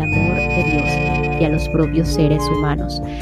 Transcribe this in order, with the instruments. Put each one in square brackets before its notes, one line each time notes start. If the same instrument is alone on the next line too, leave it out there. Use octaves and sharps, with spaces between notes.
[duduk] D3 [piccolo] D#7
[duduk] G#4
[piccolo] C6